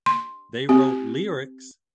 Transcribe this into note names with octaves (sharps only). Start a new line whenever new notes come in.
C6
C4 G4